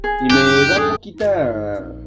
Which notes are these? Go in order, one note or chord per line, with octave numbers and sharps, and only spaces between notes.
G#4
D1 F#2 D4 G4 F#6
G#4 A4 G5 D#6